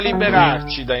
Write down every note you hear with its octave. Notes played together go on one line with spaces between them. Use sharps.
A#3
F#3
G#3
A#2
D3